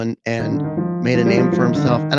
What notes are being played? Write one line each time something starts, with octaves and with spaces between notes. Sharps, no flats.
D#3
D3
D#3
F3
F3
G3
F3
F3
D#3
D3
D#3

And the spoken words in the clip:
and and made a name for himself. And